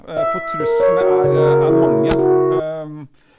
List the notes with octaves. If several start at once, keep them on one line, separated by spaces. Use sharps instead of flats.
E5
A#4
C#5
F#4
C#3
A#4
E4
F#4